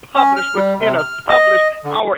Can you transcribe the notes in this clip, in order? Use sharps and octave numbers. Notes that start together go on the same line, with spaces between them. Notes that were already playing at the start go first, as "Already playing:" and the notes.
C#4
F6
G3
C3
F6
D#5
D3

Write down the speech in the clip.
publish what's in us, publish our